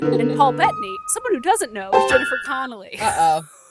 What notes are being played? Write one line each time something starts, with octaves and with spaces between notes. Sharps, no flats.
D3 A#3 B3
D#6
G4 C5 A5
F6 F#6 G#6 A6 E7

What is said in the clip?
and Paul Bettany, someone who doesn't know, is Jennifer Connelly Uh oh.